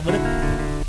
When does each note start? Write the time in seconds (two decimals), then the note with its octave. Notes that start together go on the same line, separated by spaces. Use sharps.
0.08 D3 E4 F#4
0.25 A#3
0.43 D3
0.59 D3